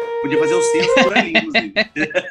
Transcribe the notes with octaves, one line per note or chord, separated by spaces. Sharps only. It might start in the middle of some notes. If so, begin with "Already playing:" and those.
Already playing: A#4
A#4
C5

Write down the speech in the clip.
Podia fazer o censo por ali, inclusive.